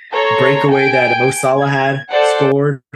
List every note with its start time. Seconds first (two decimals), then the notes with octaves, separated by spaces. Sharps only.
0.12 A4 C#5 A#5 C6
0.72 G5 G#5 D7
1.59 G#6
2.11 A4 C5 D5 F#5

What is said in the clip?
breakaway that Mo Salah had scored.